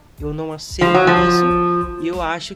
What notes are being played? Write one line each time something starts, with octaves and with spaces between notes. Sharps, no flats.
F3
F#3
F3